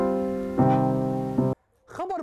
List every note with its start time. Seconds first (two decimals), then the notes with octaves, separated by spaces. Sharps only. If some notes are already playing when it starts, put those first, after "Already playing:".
Already playing: G3 C4 F4
0.58 C3 D#3 G3 C4
1.38 C3 G3 C4